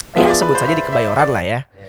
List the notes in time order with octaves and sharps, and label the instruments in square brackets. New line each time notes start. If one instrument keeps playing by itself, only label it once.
[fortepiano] F3 B3 F4 G#4 [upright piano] E5
[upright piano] D5
B4
C5
E5
E5
D5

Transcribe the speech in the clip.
Ya sebut saja di Kebayoran lah ya.